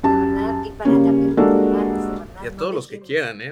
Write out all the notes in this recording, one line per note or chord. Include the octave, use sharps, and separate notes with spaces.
F#2 G4 A5
C#3 G3 A#3 C#4
G3 G#3 A#3 D4 F#4 A4